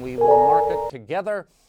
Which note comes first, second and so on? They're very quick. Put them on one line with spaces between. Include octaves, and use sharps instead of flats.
A#4 G#5 A4 D5 A#5